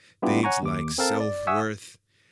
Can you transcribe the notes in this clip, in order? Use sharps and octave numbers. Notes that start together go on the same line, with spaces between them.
G3 B3 D4 E4 F4 G4
C#5 F#5 G#5 A#5 C#6
D#2 D6
C4 A4 A#4 F5 A5
D5
E5 F#5 G#5 C#6 D#6 E6